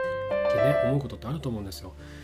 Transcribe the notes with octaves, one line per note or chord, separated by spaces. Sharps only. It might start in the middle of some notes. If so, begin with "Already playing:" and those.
Already playing: C5
D5
D5
E5
E5